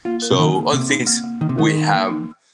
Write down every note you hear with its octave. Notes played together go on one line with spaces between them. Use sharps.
A#3 F4
A#4
C3
D#3 A#3
A#3
C3 A#3
D#4
A#3
A#3
D#3 A#3
C3
D#3 A#4
D#4
A#3
D#4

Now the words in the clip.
So all things we have